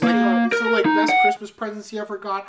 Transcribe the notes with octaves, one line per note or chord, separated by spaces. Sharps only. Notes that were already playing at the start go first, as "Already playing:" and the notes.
A#3
A#4
D#4
F#5